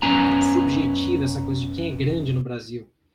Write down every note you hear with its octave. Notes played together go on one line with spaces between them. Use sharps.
F#2 B3 C#4 G#5 A#5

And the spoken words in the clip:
subjetivo essa coisa de quem é grande no Brasil.